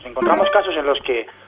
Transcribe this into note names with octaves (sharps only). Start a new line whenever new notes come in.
F4
E4
D#4
F5
D5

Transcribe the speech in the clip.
Encontramos casos en los que